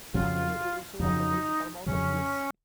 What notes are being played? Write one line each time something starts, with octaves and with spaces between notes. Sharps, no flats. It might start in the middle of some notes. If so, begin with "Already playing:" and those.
F2 C#3 F#3 F4
F2 C#3 F#3 D#4
F2 C#3 F#3 C#4